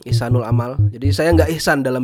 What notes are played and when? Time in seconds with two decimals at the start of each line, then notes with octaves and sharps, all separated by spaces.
0.11 A#2
0.31 A#2
0.51 A#2
0.79 G#2
1.05 G2
1.32 F2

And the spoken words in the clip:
ihsanul amal. Jadi saya nggak ihsan dalam